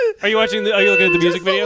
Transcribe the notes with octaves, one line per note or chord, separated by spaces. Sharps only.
B4
B4 E7
F4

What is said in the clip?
Are you watching the are you looking at the music just video?